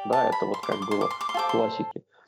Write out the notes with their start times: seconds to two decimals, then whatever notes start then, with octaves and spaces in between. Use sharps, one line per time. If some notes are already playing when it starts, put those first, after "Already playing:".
Already playing: G4 D5
0.13 A5
0.32 B5
0.54 C6
0.63 D6
0.72 C6
0.82 D6
0.91 C6
1.01 D6
1.11 C6
1.21 D6
1.29 C6
1.34 F4
1.37 A4 C5 D6
1.49 C6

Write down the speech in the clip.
Да, это вот как было классики,